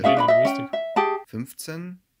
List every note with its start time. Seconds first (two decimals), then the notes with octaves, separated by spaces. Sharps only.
0.04 C#4 G#4 E5 F5
0.17 D4 C#5 B5
0.28 D#5 E5
0.45 C#4 G5
0.73 E5
0.96 G4 G#4 A5